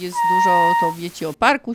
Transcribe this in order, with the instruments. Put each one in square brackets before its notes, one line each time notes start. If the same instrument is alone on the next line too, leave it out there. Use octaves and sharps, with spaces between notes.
[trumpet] A#5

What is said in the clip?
jest dużo, to wiecie o Parku